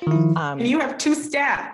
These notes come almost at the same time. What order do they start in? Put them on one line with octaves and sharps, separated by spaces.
F4 D#3 E4 F3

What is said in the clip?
Um, you have two staff.